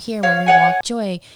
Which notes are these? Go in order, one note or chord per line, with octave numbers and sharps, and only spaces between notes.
C#5 F5
C#5 F#5 G#5